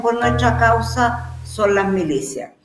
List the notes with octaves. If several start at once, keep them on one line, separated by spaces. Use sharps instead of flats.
E2 B2 A#4 D#5 D6 G6